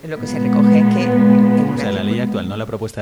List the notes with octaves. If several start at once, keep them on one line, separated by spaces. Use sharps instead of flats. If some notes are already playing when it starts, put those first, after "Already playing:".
A#2 G#3 B3